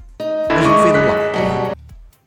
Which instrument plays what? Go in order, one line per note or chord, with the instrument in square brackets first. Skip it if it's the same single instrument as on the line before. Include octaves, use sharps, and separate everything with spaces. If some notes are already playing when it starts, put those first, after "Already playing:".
[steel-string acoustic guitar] D#4
[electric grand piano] D#2 D3 E4
[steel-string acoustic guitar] G#3 [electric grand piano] D#5 C#6 D6
[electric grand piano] F#2 F#6 B6
[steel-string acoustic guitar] B2 F#3 G3